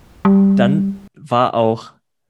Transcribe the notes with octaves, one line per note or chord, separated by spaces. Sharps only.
G3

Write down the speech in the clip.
dann war auch